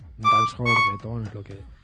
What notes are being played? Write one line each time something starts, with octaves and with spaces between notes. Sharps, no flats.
D6
C#6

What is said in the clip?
Dancehall, reggaeton es lo que